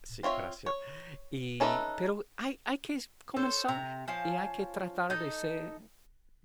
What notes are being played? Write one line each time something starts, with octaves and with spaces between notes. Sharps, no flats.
C4 F4 C#5 E5
C#5
C#4 D#4 A4 B4 E5
A4 C5 C#5
C3 A#5
F3 C#4 F5 A5
D#4 A4